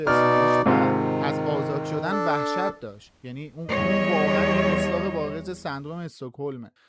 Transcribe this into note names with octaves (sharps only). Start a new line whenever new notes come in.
B2 D#4 D5 F6
G#2 C3 D#3 F4
D4 A4
E2 G3 C#5 D#5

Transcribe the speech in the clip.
اسمش و از آزاد شدن وحشت داشت. یعنی اون, اون واقعا یه مصداق بارز سندروم استکهلمه.